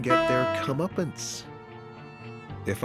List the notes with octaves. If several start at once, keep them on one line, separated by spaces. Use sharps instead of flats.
E4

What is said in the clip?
get their comeuppance. If